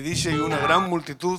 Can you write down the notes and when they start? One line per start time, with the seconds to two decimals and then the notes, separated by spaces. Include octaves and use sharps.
0.12 F2 B2 D#3
0.32 A4
0.50 F#2 C3 G#3 G5 D#6
0.63 D6